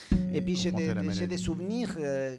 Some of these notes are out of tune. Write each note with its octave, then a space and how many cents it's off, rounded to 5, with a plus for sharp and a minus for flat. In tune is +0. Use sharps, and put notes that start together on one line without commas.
F#3 -30